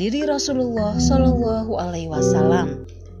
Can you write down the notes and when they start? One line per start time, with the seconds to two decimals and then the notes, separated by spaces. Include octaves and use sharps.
0.92 D2 C3 E3 B3
2.13 B2 F#3 C4 G4 B4